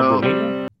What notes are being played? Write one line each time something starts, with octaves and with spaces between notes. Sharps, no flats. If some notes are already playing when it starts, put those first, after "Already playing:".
Already playing: C3 G3 C4
G3 C4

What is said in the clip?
Club Romania?